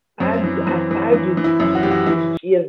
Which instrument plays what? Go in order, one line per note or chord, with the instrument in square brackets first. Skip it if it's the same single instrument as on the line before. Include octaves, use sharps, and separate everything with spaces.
[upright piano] F#2 C4
E3
E3 C4
E3
E3
E3
E4
F#2
F#4
E3 G4
F#4
E3 E4